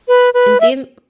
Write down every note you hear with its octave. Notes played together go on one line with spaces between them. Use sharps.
B4
B4
E5